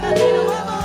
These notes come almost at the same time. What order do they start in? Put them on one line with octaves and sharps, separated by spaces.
G#4 F#4 D#5 A4 B4